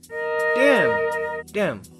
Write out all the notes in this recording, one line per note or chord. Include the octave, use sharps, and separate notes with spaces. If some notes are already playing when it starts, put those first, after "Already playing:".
A#4 D#5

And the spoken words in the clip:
damn, damn,